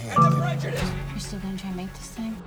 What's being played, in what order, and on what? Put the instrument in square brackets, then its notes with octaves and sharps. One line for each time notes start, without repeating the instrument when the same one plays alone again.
[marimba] C#3 E3 A3 D6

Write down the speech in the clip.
and handle the it. prejudice. You still gonna try and make this thing?